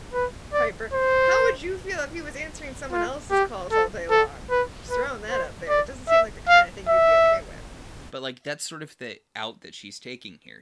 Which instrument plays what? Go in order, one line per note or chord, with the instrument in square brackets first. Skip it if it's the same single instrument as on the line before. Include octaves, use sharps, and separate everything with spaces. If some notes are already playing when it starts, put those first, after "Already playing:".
[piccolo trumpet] B4
D5
C5
F4
G4
A4
A4
B4
B4
C5
D5
E5
F5
E5